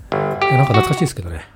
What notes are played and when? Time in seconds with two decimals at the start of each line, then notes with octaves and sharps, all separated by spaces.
0.12 G1
0.42 G4
0.74 F#4